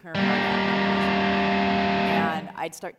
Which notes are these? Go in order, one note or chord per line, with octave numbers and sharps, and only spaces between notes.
G3 A#3